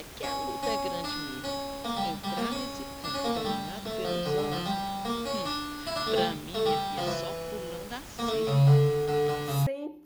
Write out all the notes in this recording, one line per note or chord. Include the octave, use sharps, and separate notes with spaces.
C#4
C#4
D4
C#4
A#3
G3
G3
A#3
C#4
D4
C#4
A#3
A3
G3
A3
F3
D3
D3
F3
G3
A#3
C#4
D4
E4
D4
A3
G3
A3
G3
F3
E3
A#3
A3
C#3
D3
D3
D3
C#3